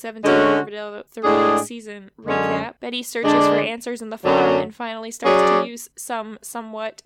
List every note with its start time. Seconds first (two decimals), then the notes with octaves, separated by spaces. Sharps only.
0.24 D3 G#3 C#4 F#4
1.24 A2 G#3 D4 G#4
2.24 F#2 D3 G#3 C#4
3.24 D3 G#3 D4
4.24 F#2 D3 F#3
5.24 F#3 C#4 G#4 D5